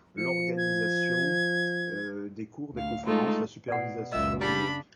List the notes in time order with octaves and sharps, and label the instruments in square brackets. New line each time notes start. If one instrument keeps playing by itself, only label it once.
[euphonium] F3 [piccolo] C#7
[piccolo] G#6
[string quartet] D2 F5
G#3 A3 D#4 F4
[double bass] B2 [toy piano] D5 F#5
[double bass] F#1 C#2 [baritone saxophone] A#2 [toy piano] D#5 [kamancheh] E5 E6
[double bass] C#3 [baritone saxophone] G3 [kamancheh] D4 B5